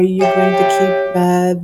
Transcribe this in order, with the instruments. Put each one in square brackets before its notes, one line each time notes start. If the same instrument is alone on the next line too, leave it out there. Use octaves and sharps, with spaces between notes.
[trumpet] G4 [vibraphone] C#5 E5 G5